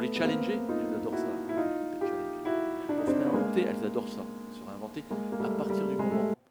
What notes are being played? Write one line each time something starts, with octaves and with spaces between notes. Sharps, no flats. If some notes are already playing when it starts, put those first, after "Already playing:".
Already playing: A3 B3
B3
A#3 C4
D#4 F4
E4 F#4
E4
D#4 F4
F4 G4
E4 F#4
D4
D#4
C4 D4
B3
G#3 A#3
G#3 A#3
A#3
G3 A3
G3 A3
G#3
A3